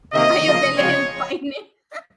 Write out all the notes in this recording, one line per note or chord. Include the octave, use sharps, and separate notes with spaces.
C3 D#3 A#3 D#5
C#3 F3 A#3
C#3 F3 G#3 C4 C#5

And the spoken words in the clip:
Hay hoteles en Paine.